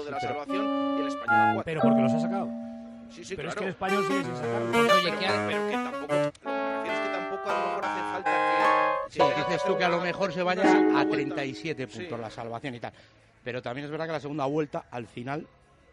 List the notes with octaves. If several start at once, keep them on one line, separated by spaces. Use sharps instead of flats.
F#5
C#4 D5
A2 F5 G#5 F6
A#3 D5 E5 G5
G4
C#4
B2
A#2
A#3
D5
G#3
G#2
G#3
B3
C#4
D3
A3 C#4
D4 G4 E5
F3 G#3 B4 D#5 F5
G#2 G5
D#3 C5 G#5
C#5 D#5 A5
B4 C#5 D5 F#5 B5
D#4 F#4 G#4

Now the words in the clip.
de Sí, la pero- salvación y el español a cuatro. Pero porque los ha sacado. Sí, sí, pero es que el español sigue sin sacarlo. Pues Ya, oye, pero, que ale- pero que tampoco, lo que me refiero es que tampoco a lo mejor hace falta que... que Sí, tenga dices hacer tú que a lo mejor se vaya a vuelta. 37 puntos Sí. la salvación y tal. Pero también es verdad que la segunda vuelta, al final,